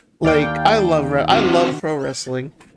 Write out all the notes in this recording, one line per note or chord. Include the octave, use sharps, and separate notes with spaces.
D#2 D5 F5 G5
C3 D#3 F#4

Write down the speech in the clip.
Like I love re- I love pro wrestling.